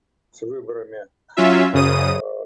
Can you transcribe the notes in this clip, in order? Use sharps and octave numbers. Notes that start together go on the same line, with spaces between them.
F#3 C#4 F4 E5
F#2 C#3 D#6 D#7